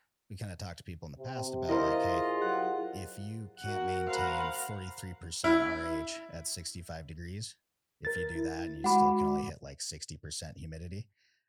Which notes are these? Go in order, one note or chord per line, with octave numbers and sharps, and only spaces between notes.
C3
E4 F4 A#4 C5 D#5
G#4
F#3 G4 F#5
F#4 A#4 F#5
A#4 C5 F5 F#5 A#5 B5
E4
A#4 A6
E4
G#3 F#4 F#5 B5 D6